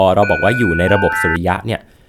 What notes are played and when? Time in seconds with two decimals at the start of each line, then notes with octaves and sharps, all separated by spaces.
0.23 F#6 D7 D#7
0.88 A5 G6 F7
1.10 E6 G6 A6 B6